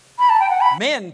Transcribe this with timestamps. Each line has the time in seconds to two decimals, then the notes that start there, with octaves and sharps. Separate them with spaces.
0.19 B5
0.29 A5
0.40 G5
0.50 F#5
0.61 B5